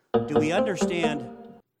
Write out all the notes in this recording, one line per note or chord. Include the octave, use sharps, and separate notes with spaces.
A#2
A#2
C4
G3
A#3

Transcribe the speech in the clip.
Do we understand